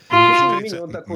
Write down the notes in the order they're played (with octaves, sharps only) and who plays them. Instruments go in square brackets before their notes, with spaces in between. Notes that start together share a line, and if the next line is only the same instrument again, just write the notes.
[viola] F4